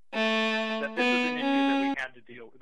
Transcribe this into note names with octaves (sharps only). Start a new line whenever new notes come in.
A3
B3
C#4